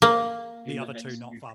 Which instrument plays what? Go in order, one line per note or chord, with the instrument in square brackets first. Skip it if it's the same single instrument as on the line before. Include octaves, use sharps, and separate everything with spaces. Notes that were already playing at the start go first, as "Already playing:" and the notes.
[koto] A#3